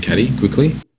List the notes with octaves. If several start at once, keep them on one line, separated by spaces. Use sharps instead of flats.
B1 D3 G#3 B3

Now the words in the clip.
Ducati quickly?